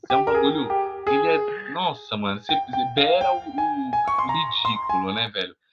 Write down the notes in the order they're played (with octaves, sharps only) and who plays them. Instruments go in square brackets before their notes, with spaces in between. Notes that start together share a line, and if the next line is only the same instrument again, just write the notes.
[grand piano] G4
A#4
G#4
G4
G#4
G5
G5
F5
G5
G#5
G#5
C#6
C6
A#5
C6
G#5